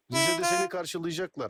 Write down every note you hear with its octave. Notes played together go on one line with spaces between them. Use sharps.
E4
F4